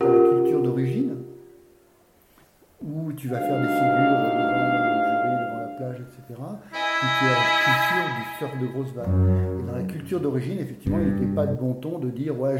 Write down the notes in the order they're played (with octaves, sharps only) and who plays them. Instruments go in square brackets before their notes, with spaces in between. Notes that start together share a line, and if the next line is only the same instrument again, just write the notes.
[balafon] C#4 F4 G4 A#4 F#5
[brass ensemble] D2 G2 D#4 F5
[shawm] E4 [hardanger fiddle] D#5 G#5
[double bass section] F#2
[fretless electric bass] G2